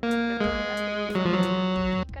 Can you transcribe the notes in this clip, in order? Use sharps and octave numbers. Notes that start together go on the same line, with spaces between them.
A#3
G#3
F#3
F3
F#3